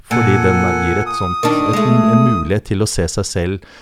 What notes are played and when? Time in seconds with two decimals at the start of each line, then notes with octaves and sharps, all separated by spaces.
0.11 A#2 A4 F#5 G#5
1.06 D#6
1.43 D#3 D4
1.73 G#3 A3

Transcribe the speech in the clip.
Fordi den gir et sånt, et, en mulighet til å se seg selv.